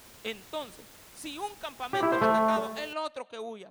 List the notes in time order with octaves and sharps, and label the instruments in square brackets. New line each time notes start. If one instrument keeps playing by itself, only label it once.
[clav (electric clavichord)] G4
E4
C5
A3